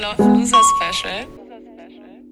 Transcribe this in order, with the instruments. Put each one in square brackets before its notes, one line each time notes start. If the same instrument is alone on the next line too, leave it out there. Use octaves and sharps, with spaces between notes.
[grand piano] G#3 B3
[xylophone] C#6